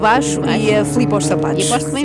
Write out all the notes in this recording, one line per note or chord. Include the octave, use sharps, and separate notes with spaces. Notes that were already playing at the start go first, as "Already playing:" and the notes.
Already playing: D#3
D3
C#3
D3
C#3
D3
D#3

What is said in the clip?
baixo, De baixo. e a Filipe aos sapatos. E aposto que vem